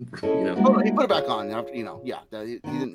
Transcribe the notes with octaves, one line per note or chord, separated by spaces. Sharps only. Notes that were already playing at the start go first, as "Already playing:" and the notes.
C#4 E4 G#4 A4 C#5 D#5
G3 G#3 A#3 D4 E4 F#4
F4 G#4 C#5
D#3 D4